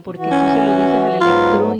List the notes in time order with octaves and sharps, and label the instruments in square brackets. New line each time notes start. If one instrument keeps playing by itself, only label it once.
[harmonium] E3 F#4
[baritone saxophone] C#4
[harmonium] G#2 F#3 B3 [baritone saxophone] F4